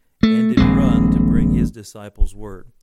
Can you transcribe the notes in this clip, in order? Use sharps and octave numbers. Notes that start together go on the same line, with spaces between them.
A3
D#1 A#1 G#3 C4